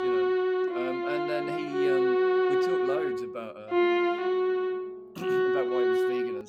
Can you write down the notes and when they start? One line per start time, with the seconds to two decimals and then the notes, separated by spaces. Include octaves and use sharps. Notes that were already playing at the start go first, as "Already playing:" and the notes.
Already playing: F#4
0.71 F4
1.72 F#4
3.70 F4
4.21 F#4
5.20 F#4
5.71 F#4